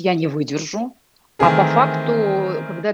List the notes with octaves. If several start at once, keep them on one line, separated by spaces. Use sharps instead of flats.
D#3 E3 A3 C4 G#4 A#4